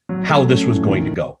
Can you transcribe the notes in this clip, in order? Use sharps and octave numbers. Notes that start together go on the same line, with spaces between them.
F#3
A3
C#4
A2
D#3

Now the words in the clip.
how this was going to go.